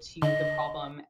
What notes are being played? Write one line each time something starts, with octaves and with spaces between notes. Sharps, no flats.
D3 D#5